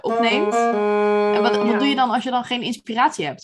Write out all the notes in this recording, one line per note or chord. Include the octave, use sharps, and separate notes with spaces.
A#3
G#3
A#3
G#3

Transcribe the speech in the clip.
opneemt. En wat, wat Ja. doe je dan als je dan geen inspiratie hebt?